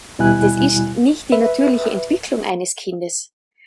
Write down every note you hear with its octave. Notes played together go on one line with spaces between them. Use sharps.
D#2 B2 G3 E4 G#5 F#6
B4 E5